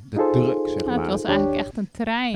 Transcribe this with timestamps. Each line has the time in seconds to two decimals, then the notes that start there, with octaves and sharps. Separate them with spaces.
0.16 D#4 F4 G#4 A4 C5
1.28 D#2 D4 G4 C#5 D5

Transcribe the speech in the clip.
De druk, zeg nou, maar. het was eigenlijk echt een trein.